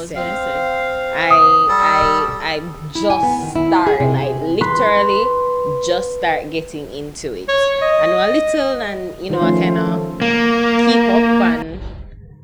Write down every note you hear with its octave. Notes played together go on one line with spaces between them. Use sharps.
C4 F5
D#6
G3 A4
E4
G#5
B3
D#3
E4
G#4
C3
G#4
B4 C6
C#5
D#5
D#3 F4 C5
F3 A3 C#4
A4
A#3